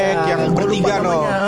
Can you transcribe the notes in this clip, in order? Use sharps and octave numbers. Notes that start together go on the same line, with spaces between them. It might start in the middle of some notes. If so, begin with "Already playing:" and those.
Already playing: C#2 B2 G3 B3 D4 G4 A4
E2 C#3 G3 B3 D4 G4